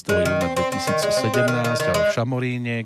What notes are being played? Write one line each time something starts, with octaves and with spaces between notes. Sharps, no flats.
G#3
D#3
C4
C4
C4
D#3
G#3
C4
G#3
D#3
D#3
D#3
G#3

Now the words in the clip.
júna 2017, ale v Šamoríne,